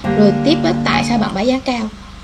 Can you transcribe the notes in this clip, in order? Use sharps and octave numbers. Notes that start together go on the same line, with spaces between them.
D3 G3 A#3 G5
G#5